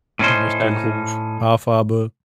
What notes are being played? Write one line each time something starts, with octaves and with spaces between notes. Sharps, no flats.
A2 C#4 D#4 C5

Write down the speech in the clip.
Richtig. Herkunft. Haarfarbe.